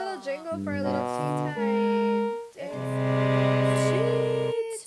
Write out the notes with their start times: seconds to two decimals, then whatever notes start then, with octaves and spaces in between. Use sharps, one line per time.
0.52 G2
0.85 B2
1.19 D3
1.58 G#3 A#4
2.73 C3 G3 G#3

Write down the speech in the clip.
little Oh, jingle for a little tea up. time? Okay. Tea